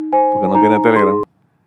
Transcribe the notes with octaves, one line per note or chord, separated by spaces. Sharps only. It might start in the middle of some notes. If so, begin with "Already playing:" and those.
Already playing: D#4
C5 G#5
D#4 A#5
G#4 C6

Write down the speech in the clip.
porque no tiene Telegram,